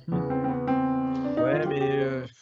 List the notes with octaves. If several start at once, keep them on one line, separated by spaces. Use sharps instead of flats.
E2 C#3 E3 B3
C4
C4
B3
C4
D4
D#4
F4
G4
G4
C5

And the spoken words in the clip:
Hmm. Ouais, mais euh,